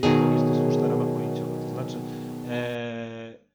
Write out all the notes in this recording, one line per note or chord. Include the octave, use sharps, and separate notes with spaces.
B2 D#3 F#3 G#4